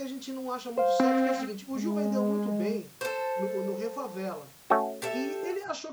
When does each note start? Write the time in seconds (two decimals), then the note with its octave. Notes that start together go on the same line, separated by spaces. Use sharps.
0.78 C5 F5
1.00 C4
1.76 G#3
3.01 A4 C5
4.70 A3 C#4 F#4
5.02 G4 A4 E5